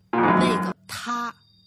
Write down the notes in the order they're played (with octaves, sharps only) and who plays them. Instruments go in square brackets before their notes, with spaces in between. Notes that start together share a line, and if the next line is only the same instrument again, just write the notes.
[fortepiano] A#2
F2
G#2
F#2